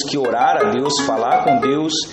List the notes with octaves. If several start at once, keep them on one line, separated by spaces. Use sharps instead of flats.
C5
G5
G#4
B5
C#4
G4
F#5
F5
G#4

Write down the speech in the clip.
que orar a Deus, falar com Deus